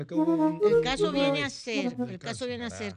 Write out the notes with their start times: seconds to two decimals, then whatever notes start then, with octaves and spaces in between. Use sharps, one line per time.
0.14 D#4
0.25 E4
0.38 D#4
0.60 G#4
0.70 A#4
0.99 G#4
1.12 C#4
1.74 C#4
1.83 B3
1.97 B3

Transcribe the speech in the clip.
es que hubo un- el caso un viene a ser, el caso viene a ser